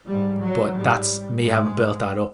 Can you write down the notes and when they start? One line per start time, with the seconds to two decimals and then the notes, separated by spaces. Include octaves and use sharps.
0.09 G#2 G3
0.42 F#3
0.76 G#2 G3
1.43 G#2 G#3